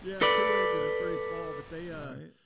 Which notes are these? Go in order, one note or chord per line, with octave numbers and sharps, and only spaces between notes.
A4 B4 D5